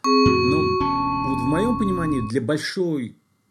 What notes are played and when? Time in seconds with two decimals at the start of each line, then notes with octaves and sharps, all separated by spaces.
0.04 C4 G#4 C#6
0.25 F2 A2 C#3 F#4
0.80 E1 D2 C#4 A5